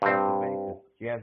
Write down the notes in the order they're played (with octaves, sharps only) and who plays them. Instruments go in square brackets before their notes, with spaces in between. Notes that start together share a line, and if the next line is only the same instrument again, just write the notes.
[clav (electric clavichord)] G2 C4